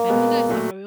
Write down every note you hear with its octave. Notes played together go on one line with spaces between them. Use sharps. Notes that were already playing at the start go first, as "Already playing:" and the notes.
Already playing: A#3
B2 G#3 B3
A#2 F#3 A3